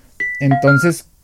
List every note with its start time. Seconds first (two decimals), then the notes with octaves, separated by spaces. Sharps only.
0.20 B6
0.51 F5
0.67 F6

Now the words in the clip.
Entonces,